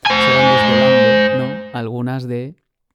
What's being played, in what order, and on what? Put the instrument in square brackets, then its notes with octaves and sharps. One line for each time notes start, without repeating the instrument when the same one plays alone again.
[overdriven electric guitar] C5 G#5